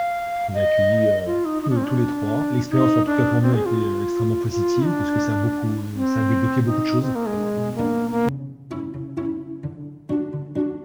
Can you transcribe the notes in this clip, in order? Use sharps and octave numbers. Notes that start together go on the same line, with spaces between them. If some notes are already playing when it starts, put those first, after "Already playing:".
Already playing: F5
D#5
F4
D#4
D#4
D4
C4
D4
D#4
D4
C4
G#4
F4
F4
D4
C4
D#4
C4
A#3
G#3
A#3
A#3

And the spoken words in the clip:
nous a accueillis euh, tous, tous, les trois. L'expérience, en tout cas pour nous, a été extrêmement positive parce que ça a, beaucoup, ça a débloqué beaucoup de choses.